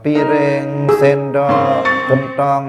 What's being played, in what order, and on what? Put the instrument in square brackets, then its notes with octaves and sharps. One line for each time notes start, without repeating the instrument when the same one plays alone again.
[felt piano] D#4 [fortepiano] A#4
[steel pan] G#4 [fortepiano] E6
[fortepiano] G#2 A#3 C6 [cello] C4
[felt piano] C#6 A6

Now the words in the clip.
piring, sendok, gentong